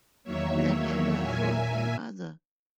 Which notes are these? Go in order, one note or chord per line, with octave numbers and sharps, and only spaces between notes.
E2 D#3 F#3 A#3 C#5 E5
A#2 A#3 E5 G#5